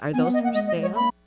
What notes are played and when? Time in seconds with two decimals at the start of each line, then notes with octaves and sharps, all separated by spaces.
0.13 B3 G#5
0.23 F#5
0.26 B3
0.33 D#5
0.40 A#3 F#5
0.54 G#3 D#5
0.67 D#5
0.74 G#3
0.81 C#5
0.94 A#3 B5